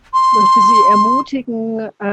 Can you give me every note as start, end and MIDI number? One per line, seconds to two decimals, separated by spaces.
0.14 1.20 84